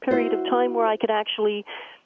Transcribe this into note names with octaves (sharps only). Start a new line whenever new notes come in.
E4 F#4 C5